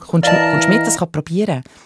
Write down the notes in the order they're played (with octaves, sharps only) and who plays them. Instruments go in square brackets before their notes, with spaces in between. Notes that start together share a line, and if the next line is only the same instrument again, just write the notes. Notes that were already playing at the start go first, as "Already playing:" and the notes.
[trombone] E3 [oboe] A#4 [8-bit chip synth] D5 A5 [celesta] D#5 F5